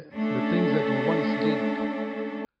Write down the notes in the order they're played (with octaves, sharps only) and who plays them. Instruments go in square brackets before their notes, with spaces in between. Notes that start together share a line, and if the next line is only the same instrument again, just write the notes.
[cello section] A3 C#4 D4 A4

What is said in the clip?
the things that you once did